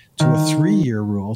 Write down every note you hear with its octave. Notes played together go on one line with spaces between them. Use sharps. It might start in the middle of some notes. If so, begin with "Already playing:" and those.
D#3